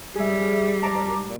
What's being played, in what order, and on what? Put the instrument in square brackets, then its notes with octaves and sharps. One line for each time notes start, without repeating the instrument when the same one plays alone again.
[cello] G3 [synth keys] G#4 E5
[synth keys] A5 A#5 D6